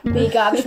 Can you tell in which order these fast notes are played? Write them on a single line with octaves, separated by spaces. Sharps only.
A#3 F#2 D3